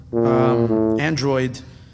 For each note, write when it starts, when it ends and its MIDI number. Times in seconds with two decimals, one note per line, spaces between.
0.13 0.65 46
0.69 0.98 45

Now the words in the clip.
um, Android.